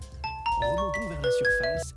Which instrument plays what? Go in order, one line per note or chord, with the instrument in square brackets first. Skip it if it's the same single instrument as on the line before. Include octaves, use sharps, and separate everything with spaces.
[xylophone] A5
A#5
D5
C#6
B6
B4
G#6
E5